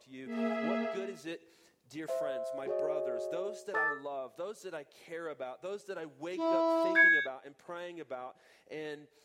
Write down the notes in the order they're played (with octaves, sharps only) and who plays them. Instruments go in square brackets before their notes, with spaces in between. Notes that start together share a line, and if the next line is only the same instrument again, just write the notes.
[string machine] A#3 G#4 E5
[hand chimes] C5 E5
F#4 G#4 C#5 D#5
A4 D5 A5 D6 E6 A6
[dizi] E4
[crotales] G6 G#6 C#7